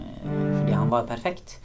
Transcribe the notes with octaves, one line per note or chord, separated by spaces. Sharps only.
D3 G3